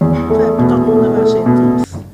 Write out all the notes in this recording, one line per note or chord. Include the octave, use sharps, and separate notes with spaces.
E2
A3
B2
A3
A3
B2